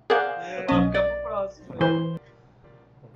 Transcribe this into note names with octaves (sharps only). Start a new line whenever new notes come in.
G#4 A#4 C5 D5 F5 F#5
B1 C#4 D#5
D5
E3 C5